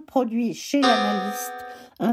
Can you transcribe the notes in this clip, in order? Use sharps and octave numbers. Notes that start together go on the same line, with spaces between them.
B3 C4 G4 G#4 C5